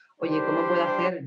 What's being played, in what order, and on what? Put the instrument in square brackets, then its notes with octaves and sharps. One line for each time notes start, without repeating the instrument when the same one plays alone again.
[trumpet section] G3 D4 G4 C5